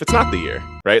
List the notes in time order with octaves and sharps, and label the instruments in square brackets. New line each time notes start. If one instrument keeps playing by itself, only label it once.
[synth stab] G#1 D#2 F4 B5 E6 C7